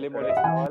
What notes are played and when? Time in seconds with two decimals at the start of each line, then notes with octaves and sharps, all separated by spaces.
0.21 D#5
0.29 E5
0.37 F#5
0.44 E3 G#5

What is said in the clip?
le molestaba